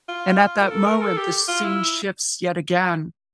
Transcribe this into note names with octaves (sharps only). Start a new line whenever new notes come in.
F4
A#4
A4
A#4
A4
G4
F4
E4